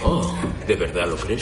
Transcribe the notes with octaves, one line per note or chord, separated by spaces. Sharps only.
F3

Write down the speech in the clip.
Oh, ¿de verdad lo crees?